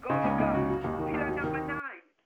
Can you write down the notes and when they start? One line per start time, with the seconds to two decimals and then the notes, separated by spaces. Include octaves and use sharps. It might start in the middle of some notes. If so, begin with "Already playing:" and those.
0.09 C#3 D#4
0.23 C#2 C#4
0.39 C#2 D#4
0.53 C#3 F#4
0.70 F#3
0.84 D#2
0.99 D#3
1.14 D#2
1.29 F#3
1.44 D#3